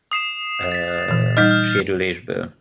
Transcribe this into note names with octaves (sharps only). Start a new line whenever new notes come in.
D#6 C7 E7
A6 B6
A#2 E3
G3 D#4 D#5 F6 G6 B6
F6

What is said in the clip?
uh, sérülésből.